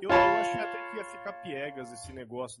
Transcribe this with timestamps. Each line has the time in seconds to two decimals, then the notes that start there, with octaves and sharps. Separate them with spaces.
0.09 F4 C#5 A5 B5